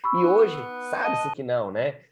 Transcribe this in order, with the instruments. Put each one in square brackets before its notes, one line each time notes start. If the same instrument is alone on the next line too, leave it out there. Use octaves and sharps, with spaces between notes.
[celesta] B5 C#6 E6
[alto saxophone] B3 [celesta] D#4
[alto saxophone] D#5 [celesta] A5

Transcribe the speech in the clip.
E hoje, sabe-se que não, né?